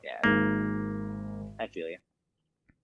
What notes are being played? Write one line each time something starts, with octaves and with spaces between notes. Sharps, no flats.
G#1 G#2 G#3 A#3